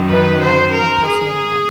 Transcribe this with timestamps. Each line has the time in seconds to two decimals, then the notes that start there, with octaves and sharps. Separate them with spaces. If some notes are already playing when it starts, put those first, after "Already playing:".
Already playing: F#2 D#3
0.09 B4
0.42 C5
0.74 A#4
1.07 G#4